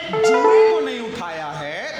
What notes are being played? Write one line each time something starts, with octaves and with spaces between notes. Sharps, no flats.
A4
F5
B4
A4